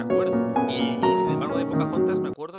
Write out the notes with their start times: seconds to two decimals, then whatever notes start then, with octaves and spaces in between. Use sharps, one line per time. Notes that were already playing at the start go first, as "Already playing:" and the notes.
Already playing: A#2 B3
0.10 F#3 C#5
0.33 A#2
0.56 B3 G#5
0.79 A#2
1.02 F#3 A#5
1.27 D#3
1.49 C#4
1.73 D#3
1.96 F#3